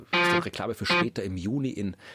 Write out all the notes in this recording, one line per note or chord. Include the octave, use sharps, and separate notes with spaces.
F3
F3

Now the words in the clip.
ist dann Reklame für später im Juni in